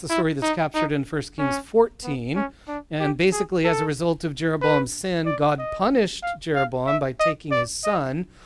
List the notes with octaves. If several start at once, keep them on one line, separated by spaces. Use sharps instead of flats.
E4
D#4
D#4
C#4
B3
C#4
D4
G4
G#4
A4
B4
D5
D#5
F5
F5
E5
D#5
D5
D#5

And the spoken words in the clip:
the story that's captured in 1 Kings 14. And basically, as a result of Jeroboam's sin, God punished Jeroboam by taking his son.